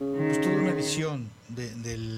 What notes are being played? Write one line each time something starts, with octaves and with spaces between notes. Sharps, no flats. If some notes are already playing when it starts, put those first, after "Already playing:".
Already playing: C#3
D#3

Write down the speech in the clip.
pues toda una visión del,